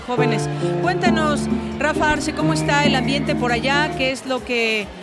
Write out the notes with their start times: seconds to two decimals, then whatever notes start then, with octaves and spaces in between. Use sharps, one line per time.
0.17 D3 F4 A4
0.62 F3
1.06 D2
1.51 D2
1.95 C3 D#4 G4
2.40 D#3 D#4
2.85 D2 F4
3.29 D2 D#4
3.73 D#3 F4